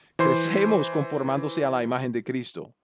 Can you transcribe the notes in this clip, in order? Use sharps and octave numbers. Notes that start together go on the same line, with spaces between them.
E3 C5 C6